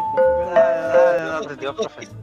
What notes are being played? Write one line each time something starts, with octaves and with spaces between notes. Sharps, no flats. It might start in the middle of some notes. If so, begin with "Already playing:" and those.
Already playing: A5
C5
E5
C5